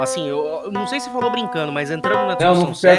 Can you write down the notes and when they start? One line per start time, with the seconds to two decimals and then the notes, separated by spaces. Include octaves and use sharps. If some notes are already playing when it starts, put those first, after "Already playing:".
Already playing: C4
0.75 B3
1.21 B3
2.04 C4
2.14 B3